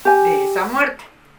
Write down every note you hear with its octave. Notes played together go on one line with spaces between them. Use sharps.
G4 G#5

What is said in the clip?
de esa muerte,